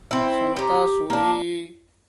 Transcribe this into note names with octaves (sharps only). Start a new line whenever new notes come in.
C4 E4
G4 A#5
A#3 D4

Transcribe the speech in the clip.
ਸੁਨਤਾ ਸੋਈ,